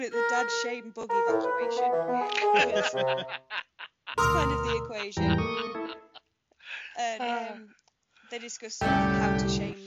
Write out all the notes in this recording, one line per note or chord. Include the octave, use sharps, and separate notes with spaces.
A#4
A#4
A2
B4
A#3
B3
E3
B3
G#4
G#4
E2
D#5
C3
D2 B2 A#4 C6 D#6 E6
E2 G#2 E3 G3 G5 A#5
A3 A#3 C#6 D#6
E4 A4
C2 F#2 A2 D3 A3 C#4 G4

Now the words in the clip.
it the dad shame bug evacuation because it's kind of the equation. And um, they discuss sort of how to shame